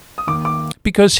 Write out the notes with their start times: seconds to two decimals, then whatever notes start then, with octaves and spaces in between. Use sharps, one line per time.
0.18 D#6
0.27 D#3 D6
0.31 D#2
0.45 D6